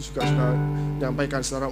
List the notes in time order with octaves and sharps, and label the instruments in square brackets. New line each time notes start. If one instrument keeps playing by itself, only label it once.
[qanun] D3 G3 F#5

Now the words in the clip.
juga sudah menyampaikan secara